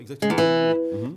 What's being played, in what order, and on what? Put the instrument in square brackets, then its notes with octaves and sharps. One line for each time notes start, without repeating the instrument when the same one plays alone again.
[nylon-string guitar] G#3
E2
E3